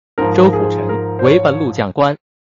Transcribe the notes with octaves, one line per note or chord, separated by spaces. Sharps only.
G#2 F3 A#4
A#4
G#4
A#4
C5
C#5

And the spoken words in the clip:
周虎臣为本路将官，